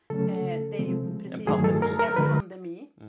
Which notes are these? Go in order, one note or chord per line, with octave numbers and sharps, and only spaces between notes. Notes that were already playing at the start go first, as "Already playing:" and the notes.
C#3 F#3 A3 C#4 A4
C3 F3 G#3 C4
G2 D#3 F#3 A3 G#4
A4
A#4
A#4
D3 F3 G#3 B4